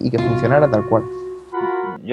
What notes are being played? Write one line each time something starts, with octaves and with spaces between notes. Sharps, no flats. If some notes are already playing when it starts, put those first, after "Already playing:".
C2 C3 B3 F4 F#4
F4 F#4 A#4 F#5 B5